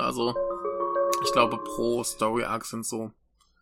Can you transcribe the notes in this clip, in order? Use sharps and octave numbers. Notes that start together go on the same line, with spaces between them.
F4 C6
C#5
F4 D#6
G#4
F4 C#6
C#5
F4 C#6
G#4
D#4 C6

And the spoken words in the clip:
Also, ich glaube, pro Story Arc sind so